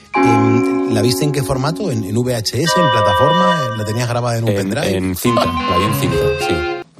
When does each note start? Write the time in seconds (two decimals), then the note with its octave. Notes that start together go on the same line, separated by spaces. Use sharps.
0.14 B3 C#4 F#4 G#5 C6 D7
2.66 C5 D#5 B5 D6
5.25 B3 C6
5.57 B4 G5
5.88 C#3
6.11 G#4 C5
6.41 F4 G5